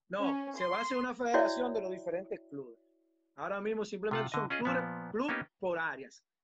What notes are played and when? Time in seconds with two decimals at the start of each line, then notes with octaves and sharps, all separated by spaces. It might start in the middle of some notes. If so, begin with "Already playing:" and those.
0.21 C#4
0.59 C6
1.34 E4 F#4 C#5 D5 E5 G5
4.11 C3 F4 F#5
4.32 D3 D#5
4.50 C#4 F4 G#4 D#5
4.65 A#2 F3 B3
5.29 A#3 B3 C#4 D#4 G4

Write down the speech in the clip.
No, se va a hacer una federación de los diferentes clubes. Ahora mismo simplemente son clubes club por áreas.